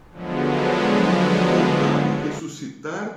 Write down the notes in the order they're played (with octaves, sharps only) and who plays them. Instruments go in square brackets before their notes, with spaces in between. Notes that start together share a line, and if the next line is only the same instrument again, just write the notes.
[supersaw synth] D3 F3 F#3 G#3 B3